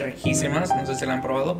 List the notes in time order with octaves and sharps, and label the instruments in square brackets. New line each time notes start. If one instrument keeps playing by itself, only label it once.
[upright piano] F2 C3 D#3 D#5
G5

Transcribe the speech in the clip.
riquísimas, no sé si la han probado,